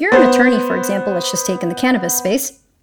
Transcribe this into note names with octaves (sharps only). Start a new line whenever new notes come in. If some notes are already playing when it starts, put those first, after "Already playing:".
B3 C5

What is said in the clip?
you're an attorney, for example, let's just take in the cannabis space,